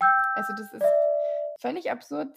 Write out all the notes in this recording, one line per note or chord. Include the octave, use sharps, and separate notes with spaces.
G5 E6 G6
D5 E5